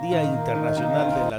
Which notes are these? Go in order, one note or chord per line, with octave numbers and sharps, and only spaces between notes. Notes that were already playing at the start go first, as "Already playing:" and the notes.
Already playing: A#2 A#3
D#3
A#3
D#3 D#4
A#3 D#4 G4
D#3 C4 F4
D#4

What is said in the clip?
Día Internacional de la